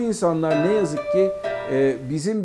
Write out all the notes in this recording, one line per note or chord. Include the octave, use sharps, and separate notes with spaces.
C#3 G3 A#3 E5
D5
A#2 G3 A#3 E5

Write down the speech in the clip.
insanlar ne yazık ki bizim